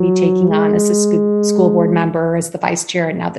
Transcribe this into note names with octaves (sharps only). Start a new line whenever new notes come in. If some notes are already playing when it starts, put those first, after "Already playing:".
Already playing: F#3
G#3